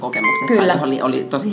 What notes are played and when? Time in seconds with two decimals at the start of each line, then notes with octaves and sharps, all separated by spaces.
0.14 C#7
0.24 A4 C6 C7
0.72 D5 F#5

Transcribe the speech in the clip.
kokemuksesta. Kyllä. Oli, oli, oli tosi